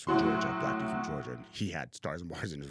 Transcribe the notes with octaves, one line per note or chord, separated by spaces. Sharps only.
A2 F#3 F#4 C6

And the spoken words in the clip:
from Georgia, a black dude from Georgia, and he had stars and bars in his